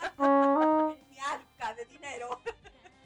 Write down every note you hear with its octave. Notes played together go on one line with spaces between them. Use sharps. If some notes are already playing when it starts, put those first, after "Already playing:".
C#4
D#4